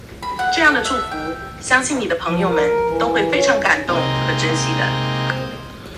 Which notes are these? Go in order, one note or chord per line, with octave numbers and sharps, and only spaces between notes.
B5
F#5
A4
E5
G5
F3
A#4
E3
C#4
C3 G#3 A#3 C4 D#4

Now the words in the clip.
这样的祝福，相信你的朋友们都会非常感动和珍惜的。